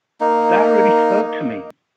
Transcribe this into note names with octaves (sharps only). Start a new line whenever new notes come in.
A#3 D#4